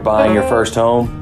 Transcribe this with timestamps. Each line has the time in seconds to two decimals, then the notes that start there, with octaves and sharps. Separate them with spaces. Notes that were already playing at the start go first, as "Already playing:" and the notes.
0.18 C#4
0.27 F#3
0.35 C4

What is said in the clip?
buying your first home